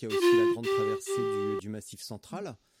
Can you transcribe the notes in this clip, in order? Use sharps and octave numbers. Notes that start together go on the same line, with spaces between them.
G4
F4
G4
G4